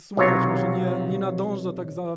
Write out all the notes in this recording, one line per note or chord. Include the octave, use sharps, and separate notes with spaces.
B1 C3 F#3 F4 C#5 A#5